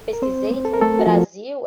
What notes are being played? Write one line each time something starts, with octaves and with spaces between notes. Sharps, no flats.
A#4
C4 C5
A4
A#4
A3 A4
F#4
F3 F4